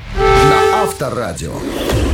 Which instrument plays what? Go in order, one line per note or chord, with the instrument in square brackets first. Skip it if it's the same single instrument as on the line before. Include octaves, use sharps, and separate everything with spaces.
[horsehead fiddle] G4 A4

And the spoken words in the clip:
на Авторадио.